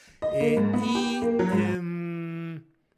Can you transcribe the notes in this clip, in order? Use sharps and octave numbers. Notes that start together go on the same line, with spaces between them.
D#5
A#3
G#2
B3
G4
A#3
F#3
G#2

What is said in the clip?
Eh, y eh,